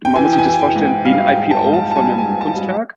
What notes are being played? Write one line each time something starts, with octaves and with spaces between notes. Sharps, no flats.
G5
E3 G#5
G5
G#5
E3
G5
G#2
G3 F5
G5
G#2
A5
G#2
A5
A5
G3 G#5
G#5
G#2
A5
G3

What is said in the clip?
Man muss sich das vorstellen wie ein IPO von einem Kunstwerk.